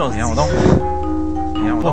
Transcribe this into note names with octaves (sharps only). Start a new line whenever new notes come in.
D#2
C5
F#4
G#5
D#4
G5
D#4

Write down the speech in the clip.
on se dit... Ils n'ont pas